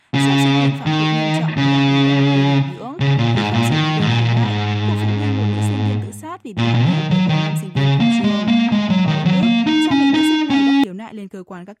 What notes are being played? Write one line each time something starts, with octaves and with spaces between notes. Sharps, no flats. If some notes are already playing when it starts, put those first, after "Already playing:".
C#3
D#3
C#3
C#3
A#2
G#2
A#2
D#3
G#2
A#2
A#2
G#2
A#2
A#2
F#3
D#3
F#3
D#3
C#3
A#3
G#3
A#3
G#3
F#3
D#3
F#3
A#3
D#4
C#4
D#4
C#4